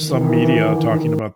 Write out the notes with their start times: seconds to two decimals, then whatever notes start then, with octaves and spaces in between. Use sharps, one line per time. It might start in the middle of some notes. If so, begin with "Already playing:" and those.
Already playing: D#3
0.10 E3
0.21 D#3
0.26 E3
0.44 E3
0.68 D3
0.94 D#3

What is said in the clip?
some media talking about